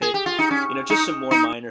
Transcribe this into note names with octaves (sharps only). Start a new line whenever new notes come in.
G#4
G4
F4
D#4
C#4
D#4
D#4